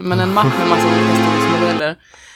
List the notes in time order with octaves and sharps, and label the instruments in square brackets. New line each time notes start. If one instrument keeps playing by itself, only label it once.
[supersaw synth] A2 A3 C4 F4 G#4